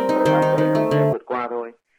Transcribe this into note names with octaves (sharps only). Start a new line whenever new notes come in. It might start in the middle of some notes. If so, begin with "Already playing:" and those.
Already playing: G3 C4 G4 A#4
D#4
D#3 C5
D#4
D#3
A3
D3